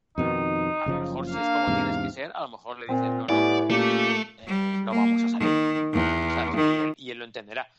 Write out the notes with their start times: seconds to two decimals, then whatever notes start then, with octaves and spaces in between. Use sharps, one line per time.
0.18 F2 B2 D#3 D#4
0.86 F#1 C#3 F3
1.32 A#3 D4 F5
1.67 E2 G#2 C3
2.89 A#2 C4
3.29 A2 B3 G4 D5 G#5
3.70 A#2 A3 A#3 C#4 G4
4.47 G3
4.90 A#3
5.39 D#3
5.93 E2
6.56 D#3